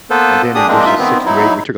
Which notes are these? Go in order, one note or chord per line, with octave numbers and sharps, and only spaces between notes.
A#3 B3 A4 B4 C5
D4 G4 G#4 D#6
F3 G#3 A#3 C4 D4
G2 D#4 F4 E5
D#3 B3 C4
F#3 D#4 E4